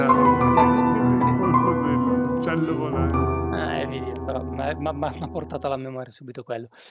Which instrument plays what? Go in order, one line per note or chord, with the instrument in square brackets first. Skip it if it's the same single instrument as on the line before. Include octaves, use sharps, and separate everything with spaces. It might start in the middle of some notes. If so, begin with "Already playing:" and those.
Already playing: [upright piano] B3
C6
B3
B5
B2 D6
B3 A5
B3
B2
B2 B5
B2 D6
C6
B3
B2
B3
B3
E3
C3
E2
C3 D6